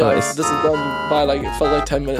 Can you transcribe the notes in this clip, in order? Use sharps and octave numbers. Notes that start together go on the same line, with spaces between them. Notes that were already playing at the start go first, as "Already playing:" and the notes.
C#3 A3 D5 F5
E2 G#2 F4 A4 A#5 D#6
D#2 G#3 B5 F6
G3 B3
A#2 G#5 A#5
G#2 G#4 E5 G5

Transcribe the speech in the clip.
like I- this- has gone by like it felt like ten minutes.